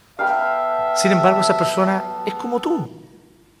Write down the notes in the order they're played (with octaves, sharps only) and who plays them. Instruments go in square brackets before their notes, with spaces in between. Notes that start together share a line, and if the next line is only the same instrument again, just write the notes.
[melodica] B3 A4 [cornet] E5 [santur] F5 G5 B5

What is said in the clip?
sin embargo, esa persona es como tú,